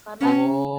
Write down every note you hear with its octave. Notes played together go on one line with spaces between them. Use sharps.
C#4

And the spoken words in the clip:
Karena Oh.